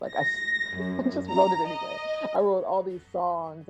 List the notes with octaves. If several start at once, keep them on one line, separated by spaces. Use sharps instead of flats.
A#6
F#2
A#5
D#5